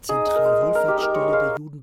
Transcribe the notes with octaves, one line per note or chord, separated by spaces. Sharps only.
D#4 G#4
D#4
A#4
G#3
G#3
D#4 A#4
G4
D#4
A#4
G#3 C#5
G#3 F5